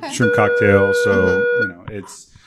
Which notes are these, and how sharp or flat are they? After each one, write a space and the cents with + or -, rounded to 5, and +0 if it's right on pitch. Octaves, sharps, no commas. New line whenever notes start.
B4 -40